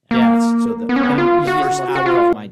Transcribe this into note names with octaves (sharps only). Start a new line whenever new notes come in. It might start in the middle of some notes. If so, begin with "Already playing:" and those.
A#3
B3
C#4
B3
F4
F#4
F#4
F4